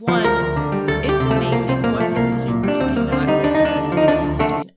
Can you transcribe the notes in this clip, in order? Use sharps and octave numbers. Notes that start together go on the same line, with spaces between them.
F3
D2 A#4
D2
D3
G3
D2 A4
D2 G4
C3
A3
F3
C2 A#3
C2 C4
A#2 A#3
F3 A3
C2 A#3
C2
A#2
G3 D4
D2 C4
D2 A#3
D3 C4
G3 D#4
D#2 D4
D#4
D#2
D4
D3
F3
D#4
D2 D4
D2
D3 A3